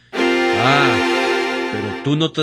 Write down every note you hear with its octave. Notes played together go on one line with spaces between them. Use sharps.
C4 F4 G4 A#4 A5